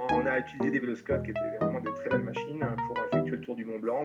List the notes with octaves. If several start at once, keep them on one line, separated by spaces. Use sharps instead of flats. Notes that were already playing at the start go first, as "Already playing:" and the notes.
D#2 D#3 A#3 G#5
A#2 G3 A#3
E2 B2 G#3
E5
G2 E3 G#3 B3 D#5
C#5
C#2 B2 G3 B3 B4
A#4
C#2 B2 A#3
A#4
B4
E2 D#3 G3 B3 E5